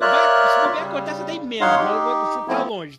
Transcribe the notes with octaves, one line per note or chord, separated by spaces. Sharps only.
F4 A#4 C#5 D5 E5 F#6
C#3 G3
G2 D#4 C#5 F5 F#5 C6
D#4 G4
F3 A3 B3 C4 E4